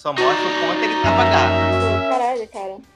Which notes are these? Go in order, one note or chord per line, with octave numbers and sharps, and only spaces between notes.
D#4 F#4 D5
F#2 F3 A#3 C#4 A#4 E5